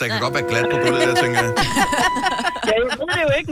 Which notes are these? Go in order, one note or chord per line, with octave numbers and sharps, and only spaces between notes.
F4 B4
B5